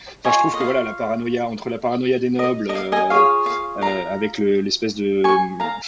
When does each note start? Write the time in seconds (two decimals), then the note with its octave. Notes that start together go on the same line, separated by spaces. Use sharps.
0.25 F4 C#5 D#5 G#5
0.54 D#5
0.60 F5
2.39 D#5
2.69 D#5
2.75 F5
2.92 D#5 G#5
3.10 F4 G#4 C#5 F5
3.46 F5
3.81 F5 A#5
5.24 G#5 C#6
5.60 F5 A#5